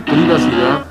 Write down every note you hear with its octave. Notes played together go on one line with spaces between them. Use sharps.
A#2 F3 G#3 B3 D#4
B3 D#4
C#4 F4